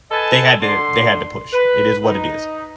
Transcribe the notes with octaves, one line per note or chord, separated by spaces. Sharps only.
A4 B4 D#5 G#5 A5
D3 C6
B4
D#4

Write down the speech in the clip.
They had to they had to push. It is what it is.